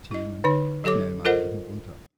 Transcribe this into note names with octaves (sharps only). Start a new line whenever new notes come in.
E4 D#5
D3 D#4 C#5
F#3 G4 A4 C#5 D6
F4 A4 A#4 C5 D#5 F#5